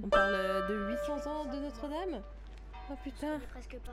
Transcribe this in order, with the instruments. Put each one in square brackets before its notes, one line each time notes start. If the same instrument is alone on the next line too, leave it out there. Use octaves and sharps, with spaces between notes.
[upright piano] D5 E6 G6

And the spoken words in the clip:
On parle euh, de 800 ans de Notre-Dame? Oh putain Je presque pas.